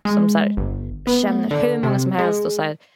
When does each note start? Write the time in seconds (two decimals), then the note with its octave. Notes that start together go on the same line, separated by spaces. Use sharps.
0.05 G#3
0.57 G1
1.07 B3
1.51 D3
1.83 C3
2.18 G#3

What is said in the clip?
som så här, känner Mm. hur många som helst och så här,